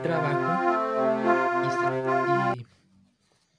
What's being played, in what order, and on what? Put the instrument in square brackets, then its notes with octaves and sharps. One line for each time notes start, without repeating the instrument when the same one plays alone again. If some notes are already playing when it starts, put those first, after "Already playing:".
Already playing: [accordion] C3
F4
C4
A3
C3
F4
C3
C3
F4
G3